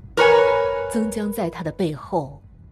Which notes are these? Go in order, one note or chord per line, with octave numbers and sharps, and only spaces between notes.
A#4 B4 C#5 G#5